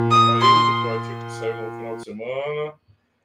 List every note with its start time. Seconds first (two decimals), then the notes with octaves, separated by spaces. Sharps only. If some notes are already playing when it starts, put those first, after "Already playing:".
Already playing: A#2
0.11 D#6
0.41 C6